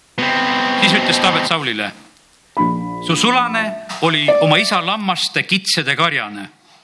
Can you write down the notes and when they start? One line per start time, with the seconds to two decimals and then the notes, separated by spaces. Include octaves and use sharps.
0.19 B2 C4
2.57 A#1 D4 B5
3.59 E5
4.28 D5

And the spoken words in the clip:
siis ütles Taavet Saulile. su sulane oli oma isa lammaste kitsede karjane,